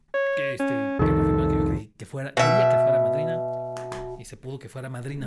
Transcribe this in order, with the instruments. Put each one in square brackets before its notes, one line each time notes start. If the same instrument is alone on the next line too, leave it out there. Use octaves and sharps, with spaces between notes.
[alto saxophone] C#5
C#4
[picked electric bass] C2 F2 D#3 [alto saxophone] A4
[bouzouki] B2 E5